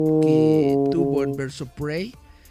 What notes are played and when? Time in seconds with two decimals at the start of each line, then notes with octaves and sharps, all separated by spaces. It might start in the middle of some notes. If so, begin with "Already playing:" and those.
Already playing: D#3
0.61 C#3
0.96 C#3